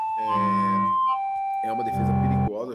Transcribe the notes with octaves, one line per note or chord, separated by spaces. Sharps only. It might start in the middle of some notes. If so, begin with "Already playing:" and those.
Already playing: A5
A2 G3 C6
G5
F2 C3 G3